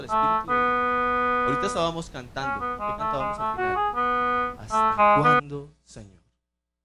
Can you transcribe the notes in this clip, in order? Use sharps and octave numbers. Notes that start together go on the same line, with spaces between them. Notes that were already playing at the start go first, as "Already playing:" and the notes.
A3
B3
C#4
B3
G#3
A3
G#3
A3
F#4
G#4
B3
A3
G#3
B3